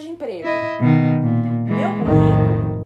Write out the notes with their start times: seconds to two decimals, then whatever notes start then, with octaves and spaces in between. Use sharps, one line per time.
0.43 E4 D#5
0.80 B2 D#3
1.23 A#2
1.67 E3 G#3
2.05 B1 F2 A2 D#3